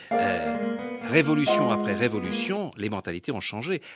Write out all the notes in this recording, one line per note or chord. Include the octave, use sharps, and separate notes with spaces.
A#3 A#4 D5 F5
A#3
G#3
A#3
B3
A#3
A#3
G#3 F4 B4 D#5 F#5
B3
G#3
A#3